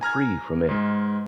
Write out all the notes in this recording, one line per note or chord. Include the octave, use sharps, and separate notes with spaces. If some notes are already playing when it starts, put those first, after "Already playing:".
G#5 A#5 F6 G#6
G#2 G#3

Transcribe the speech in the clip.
free from it.